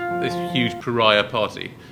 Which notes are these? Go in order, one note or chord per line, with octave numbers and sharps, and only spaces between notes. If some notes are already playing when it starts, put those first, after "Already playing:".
Already playing: F4 F5
F3
F3
F3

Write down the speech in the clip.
this huge pariah party.